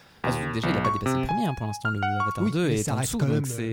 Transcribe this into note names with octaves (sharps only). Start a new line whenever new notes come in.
D#2
B1
C#6
C3
G#5
F6
F#5
C#6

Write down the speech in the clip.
Bah, surtout que déjà, il a pas dépassé le premier hein, pour l'instant, le, le Avatar Oui, 2 mais est ça reste dessous, quand même, tu